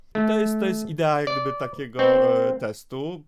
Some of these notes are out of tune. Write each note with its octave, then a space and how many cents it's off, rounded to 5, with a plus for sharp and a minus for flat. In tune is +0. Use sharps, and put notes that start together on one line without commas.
A3 -25
D5 -20
C4 -5